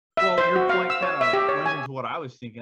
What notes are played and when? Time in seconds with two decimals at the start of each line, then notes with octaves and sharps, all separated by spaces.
0.17 E5
0.38 C5
0.56 F#4
0.69 F5
0.90 E6
1.02 C#5
1.21 E5
1.33 G4
1.49 C#5
1.66 G#5